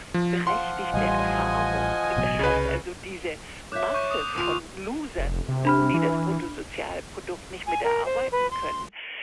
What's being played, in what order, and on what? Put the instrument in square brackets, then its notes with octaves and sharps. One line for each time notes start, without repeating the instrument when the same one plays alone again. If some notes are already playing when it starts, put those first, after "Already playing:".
[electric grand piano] F3
[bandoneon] F3 F4 F#5 [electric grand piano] C6
[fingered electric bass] A1 G3 [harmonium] D#5 G#5
[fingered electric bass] A1 B2 F#3
[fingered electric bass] C2 [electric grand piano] C#3 B4
[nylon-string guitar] C#5 E5 [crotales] D6 F#6 G6
[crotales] C#6 G6
D#6 F7
[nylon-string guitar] D2 F4
[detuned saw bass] F1
C3
[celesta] D4 B5 F6
[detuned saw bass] E3
[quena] G#5
A#4
C5
B4
C6